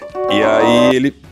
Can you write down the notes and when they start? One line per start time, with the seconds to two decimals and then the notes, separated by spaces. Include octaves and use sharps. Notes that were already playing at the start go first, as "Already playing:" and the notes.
0.02 D5
0.15 F#4
0.28 C4
0.41 D4 D#4 A4 C5
0.60 G3 B3 D#4 F4
0.76 C5 C#5 D#5 A5